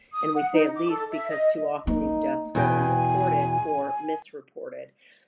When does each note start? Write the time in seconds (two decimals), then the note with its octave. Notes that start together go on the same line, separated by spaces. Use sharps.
0.13 D#6
0.35 F#5
0.52 D#4
0.76 D6
0.89 A4
1.12 E5
1.29 D#5
1.87 A#3 D#4
2.55 E2 B2 G5 G#5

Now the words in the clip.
And we say at least because too often these deaths go unreported or misreported.